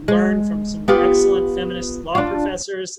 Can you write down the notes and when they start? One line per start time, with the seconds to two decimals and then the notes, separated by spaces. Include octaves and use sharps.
0.08 G#3
0.88 B3 F4 G4
2.15 D4 F4